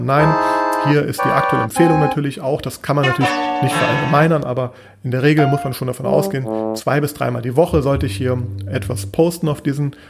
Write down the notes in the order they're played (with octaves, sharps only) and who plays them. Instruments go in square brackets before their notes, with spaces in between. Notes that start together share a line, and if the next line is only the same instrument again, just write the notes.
[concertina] D#4 E4 G#4 C5 A5
B4 C#5 D5 G5
C4 G#5
[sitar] F4
A#3 D4 C#5
A2 D3 E3
[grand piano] F5
[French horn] G3
A2
[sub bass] G2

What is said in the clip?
Nein, hier ist die aktuelle Empfehlung natürlich auch. Das kann man natürlich nicht verallgemeinern, aber in der Regel muss man schon davon ausgehen, zwei bis dreimal die Woche sollte ich hier etwas posten auf diesen